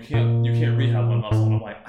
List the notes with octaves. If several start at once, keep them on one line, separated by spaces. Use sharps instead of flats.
A#2
A2